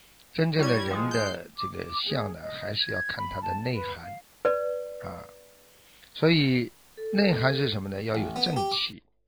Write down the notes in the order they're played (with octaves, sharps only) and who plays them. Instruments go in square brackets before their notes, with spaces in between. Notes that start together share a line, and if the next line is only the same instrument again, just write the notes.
[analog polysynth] G3 G#6 [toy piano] E4 [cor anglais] C#5
[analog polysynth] F3 [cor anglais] G#3 [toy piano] G5 D#6
[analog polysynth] G6 C7
[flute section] D6
G#4
D#5
G#6
B5
A5
B4
F5
[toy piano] B4 D5
[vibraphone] A4
[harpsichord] A1
B3
G4
D6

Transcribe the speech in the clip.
真正的人的这个相呢，还是要看他的内涵啊。所以内涵是什么呢？要有正气